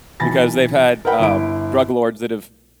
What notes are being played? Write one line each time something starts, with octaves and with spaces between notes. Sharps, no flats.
B1 E3 G#5 B5 A6 A#6
A#4 B4 D#5 F#5 G5 B5
G1 E4 D7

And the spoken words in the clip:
because they've had uh, drug lords that have